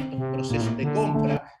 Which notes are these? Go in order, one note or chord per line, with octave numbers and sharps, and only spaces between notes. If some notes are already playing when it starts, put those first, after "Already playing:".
Already playing: C4
C3
A#2 A#3
A2
D3
A3